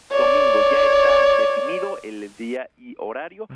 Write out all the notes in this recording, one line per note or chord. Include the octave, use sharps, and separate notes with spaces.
C#5 D5